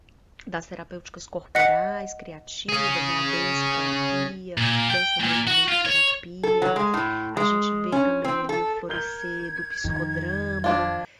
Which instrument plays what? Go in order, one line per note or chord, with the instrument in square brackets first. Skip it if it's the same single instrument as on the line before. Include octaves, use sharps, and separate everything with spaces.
[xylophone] D#5 F#5 F#6 B6 C#7
[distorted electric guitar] C#4 G#4
A#2
G5
A#2
F#4
F4
C#5
[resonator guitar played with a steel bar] A4
F#3
G#3
A2
G#3
C#4
C4
A4
[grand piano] A#4 G6 G7 [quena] G#6
[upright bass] F2 [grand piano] D#3
[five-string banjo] F3 D4 F4